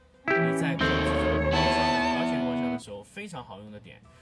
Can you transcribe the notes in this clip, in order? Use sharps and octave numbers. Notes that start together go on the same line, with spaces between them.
E3 C#4 E4 G4
D#2 D#3 A3 C4 C#5
B3 E4 A5